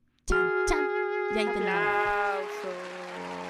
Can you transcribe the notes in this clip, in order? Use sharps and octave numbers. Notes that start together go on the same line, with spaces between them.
F#4 G#4 F6